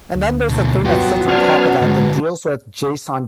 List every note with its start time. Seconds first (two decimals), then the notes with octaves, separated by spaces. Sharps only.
0.15 D2
0.49 B2 A3
0.85 G2 F#3 B3 F4 G5
1.28 C#4 C5 D5 G#5 F6
1.82 G#2 D3 G#3